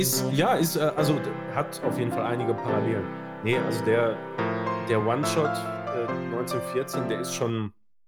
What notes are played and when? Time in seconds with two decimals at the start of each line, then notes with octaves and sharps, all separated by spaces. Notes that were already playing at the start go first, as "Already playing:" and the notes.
Already playing: G3 C5
0.13 C3 G3
0.98 C3 E3 G3 C4 C5
1.83 C3 E3 G3 D4 D5
2.12 F4 F5
2.40 G4 G5
2.58 A#5
2.68 C3 E3 G3 A4 A5
3.53 C3 E3 G3 A#4 A#5
4.38 A2 F3 A#4 A#5
4.66 C5 C6
5.23 A2 F3 E5 E6
5.45 F5 F6
5.65 E5 E6
5.87 D5 D6
6.08 C3 F3 C5 C6
6.51 D5 D6
6.94 C3 F3 E5 E6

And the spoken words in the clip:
Ist, so. Ja, ist, äh, also hat auf jeden Fall einige Parallelen. Nee, also der, der One-Shot äh, 1914, der ist schon